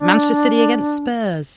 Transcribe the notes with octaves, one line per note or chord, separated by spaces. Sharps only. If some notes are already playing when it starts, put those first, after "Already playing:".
Already playing: D4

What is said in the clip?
Manchester City against Spurs